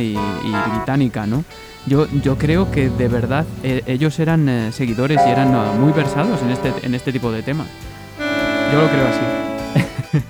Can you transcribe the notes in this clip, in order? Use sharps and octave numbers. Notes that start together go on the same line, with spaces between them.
A3 B3 B4
B4
E4 F4 G#4 A#4 F5 A5
E4 F#4
C#2 F#2 A2 F#3 G#3 B3
C#3 G3 C5 F5 G5
A2 C#4 D4 E4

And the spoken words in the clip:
y, británica, ¿no? Yo, yo creo que de verdad eh, ellos eran seguidores y eran muy versados en este, en este tipo de temas. Yo lo creo así.